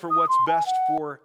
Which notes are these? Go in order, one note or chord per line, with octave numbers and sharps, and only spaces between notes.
D#6
C6
G#5
F#5